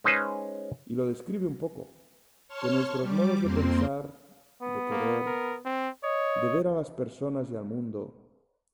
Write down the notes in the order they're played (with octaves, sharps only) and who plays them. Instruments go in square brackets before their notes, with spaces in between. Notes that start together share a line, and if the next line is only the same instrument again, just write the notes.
[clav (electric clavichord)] G#3 C#4 D#4 B4 C5
[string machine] C#5 A5 C6 C#6 F6
G3 D6
F2 A#3 C4 C6
[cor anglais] B3
[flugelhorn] A#3
A#4
C4
[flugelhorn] C#5 [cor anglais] D#5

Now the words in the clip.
Y lo describe un poco, que nuestros modos de pensar, de querer, de ver a las personas y al mundo,